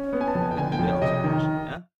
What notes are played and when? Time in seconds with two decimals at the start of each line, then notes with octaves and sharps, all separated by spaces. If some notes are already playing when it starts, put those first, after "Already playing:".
Already playing: C#4
0.13 B3
0.21 G#5
0.28 A5
0.35 F2
0.42 G#5
0.51 G5
0.57 D3 G#5
0.72 G5
0.79 F2
0.86 C#5
1.02 C3 D#5
1.24 D#3